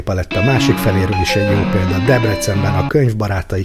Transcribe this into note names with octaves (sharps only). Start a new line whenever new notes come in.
E4
C#3
F#2
G#5
C5
D#2
F#3
C4
E4
D5
C#3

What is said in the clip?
paletta másik feléről is egy jó példa. Debrecenben a könyvbarátai